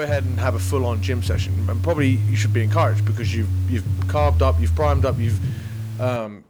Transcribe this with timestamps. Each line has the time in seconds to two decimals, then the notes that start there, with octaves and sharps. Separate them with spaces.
0.09 F#2
1.26 E2
1.34 F#2
1.98 G#2
3.23 F#2
3.86 F#2
4.18 E2
4.82 E2
4.97 F#2
5.12 G#2
5.28 F#2
5.44 A2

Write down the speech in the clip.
ahead and have a full on gym session. And probably you should be encouraged because you've, you've carved up, you've primed up, you've, um,